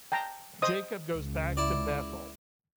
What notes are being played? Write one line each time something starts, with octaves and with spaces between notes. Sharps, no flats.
G5 A5 A#5
C5 D#5 D#6
C#2
E4 D5